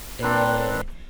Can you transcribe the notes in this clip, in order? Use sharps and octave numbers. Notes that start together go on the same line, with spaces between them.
C4 D4 A#4 B4